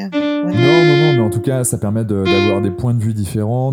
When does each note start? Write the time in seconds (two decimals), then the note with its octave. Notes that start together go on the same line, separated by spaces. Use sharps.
0.13 D4
0.56 F4
2.26 F4